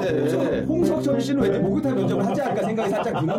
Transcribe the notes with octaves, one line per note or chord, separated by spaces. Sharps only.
C3
C2
G3
C3
A#3
C2 G3
C3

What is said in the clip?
홍석- 홍석천 씨는 왠지 목욕탕 면접을 하지 않을까 생각이 살짝 드는데요.